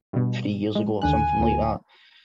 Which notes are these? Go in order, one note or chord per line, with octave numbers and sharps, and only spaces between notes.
G2 B2
G#3
D#2 D3 G#5 F#6
D2 A#2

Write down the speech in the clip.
three years ago or something like that